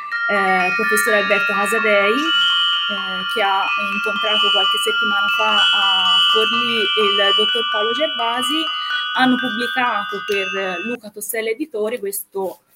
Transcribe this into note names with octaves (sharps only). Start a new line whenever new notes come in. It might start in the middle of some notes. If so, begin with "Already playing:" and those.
Already playing: D6
F6 A#6
D6 A#6
C#7
F6 D#7
A#6
F6 A6
A#6
D6 G#6
F7
F6 E7
D6
C#6
C#6
F6 F#7
G7
C#6 F#7
F6 F7
C#6
F6
C#6
D#7
D6 E7
F6 E7
D6 G7
F#7
D6 F7
F#7
D6
F6
F6
E7
D6
F7
F#7
F#6 G7
D6 F#7
F7
D6 F#7
G7
D6 F7
E7
D6 E7
D7
F#6
G7
D6 F#7
D6 F#7
F#6
F#6
F#6
D#6
F#7
D#6 F7
D#6
F#6
F#6
G6
G6
D#6
D#6
F7
G6 E7
D#6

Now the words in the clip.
eh, professor Alberto Casadei, eh, che ha incontrato qualche settimana fa a Forlì il dottor Paolo Gervasi, hanno pubblicato per Luca Tossella Editore questo